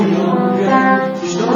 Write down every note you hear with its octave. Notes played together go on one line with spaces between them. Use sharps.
B3
C4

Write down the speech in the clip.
永远守